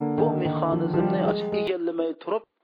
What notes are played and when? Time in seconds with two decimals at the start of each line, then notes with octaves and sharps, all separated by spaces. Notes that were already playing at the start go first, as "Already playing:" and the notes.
Already playing: D3 A#3
0.18 D#3
0.45 D#3
0.72 F3
0.94 F3
0.99 G3
1.25 G#3
1.52 G#3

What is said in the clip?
Bu mexanizmni egallamay turib